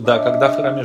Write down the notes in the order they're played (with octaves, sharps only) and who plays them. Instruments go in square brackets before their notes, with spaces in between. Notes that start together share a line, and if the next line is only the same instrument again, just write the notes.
[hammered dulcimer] D4 D#5 E5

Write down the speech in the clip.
да, когда в храме